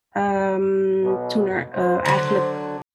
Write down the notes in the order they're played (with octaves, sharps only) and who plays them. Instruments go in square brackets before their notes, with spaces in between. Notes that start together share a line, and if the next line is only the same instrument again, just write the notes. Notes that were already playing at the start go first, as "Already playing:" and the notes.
[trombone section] B1 B2
C5
[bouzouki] D3 F#3